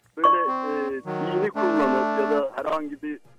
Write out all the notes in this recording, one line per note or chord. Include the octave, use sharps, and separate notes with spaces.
D5 C#6
C4
D#3 F#3
A3 D4